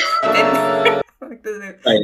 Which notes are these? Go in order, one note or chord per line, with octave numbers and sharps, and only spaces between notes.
C#3 F#3 A#3 D4 A4 E5